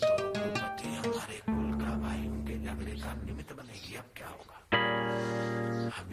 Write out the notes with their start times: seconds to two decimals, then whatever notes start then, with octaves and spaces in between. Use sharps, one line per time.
0.02 D#5
0.18 G4
0.35 G#3
0.55 G4
0.84 D#2
1.04 A#3
1.48 C#2 A3
4.73 A#2 G3 A#3 C#4 G#4 B5